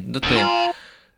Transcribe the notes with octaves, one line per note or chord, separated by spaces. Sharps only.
D#1 D#2 D3
F4 A#5 C6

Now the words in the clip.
うん。だって、